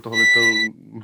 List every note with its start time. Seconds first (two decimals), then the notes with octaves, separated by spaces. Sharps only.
0.14 B6